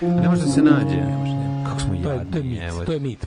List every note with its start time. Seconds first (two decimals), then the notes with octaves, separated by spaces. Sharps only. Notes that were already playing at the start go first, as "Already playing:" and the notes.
0.02 F3
0.45 C#3
0.56 D#3
0.67 C#3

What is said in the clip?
Ne može da se nađe. Ne može, ne. Kako smo To je, to je jadni, mit, to je mit.